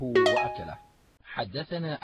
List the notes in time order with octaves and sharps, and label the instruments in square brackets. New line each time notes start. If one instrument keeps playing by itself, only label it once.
[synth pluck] F#4
D#5
G#5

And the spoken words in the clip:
وأكله. حدثنا